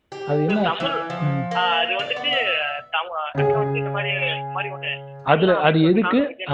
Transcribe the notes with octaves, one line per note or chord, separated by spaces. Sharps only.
G4
B4
E3
F3
A#3
D5
B3
E5
C#3 G#4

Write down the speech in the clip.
அது என்ன தமிழ் அது வந்துட்டு ஆக்சுவலா வந்து இந்த மாதிரி இந்த மாதிரி ஒண்ணு அதில் அது எதுக்கு?